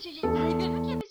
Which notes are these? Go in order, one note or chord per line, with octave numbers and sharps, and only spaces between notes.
E2 A4